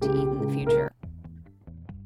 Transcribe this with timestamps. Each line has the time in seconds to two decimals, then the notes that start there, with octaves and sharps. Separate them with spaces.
0.01 C#2 G4
0.40 C#2
0.67 A#4